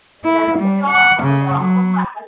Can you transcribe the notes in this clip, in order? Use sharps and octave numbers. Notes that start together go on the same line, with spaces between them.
E4
G3
F#5
C#3
F#3